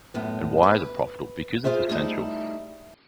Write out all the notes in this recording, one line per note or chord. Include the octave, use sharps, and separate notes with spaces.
F#2 A2 B3
B4
E4 F4 G#4 C5 E5
G3 A3 D#4 E4